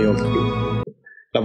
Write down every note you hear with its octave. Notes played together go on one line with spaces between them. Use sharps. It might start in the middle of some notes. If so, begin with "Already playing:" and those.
Already playing: A#1 A2 E3 G#3 B3 F6
C#6 D#6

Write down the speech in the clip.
Digo, la